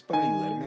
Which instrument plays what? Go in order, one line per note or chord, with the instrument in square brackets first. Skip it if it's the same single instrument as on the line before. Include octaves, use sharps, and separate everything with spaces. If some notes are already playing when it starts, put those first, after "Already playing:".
[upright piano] D#3 G#5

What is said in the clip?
para ayudarme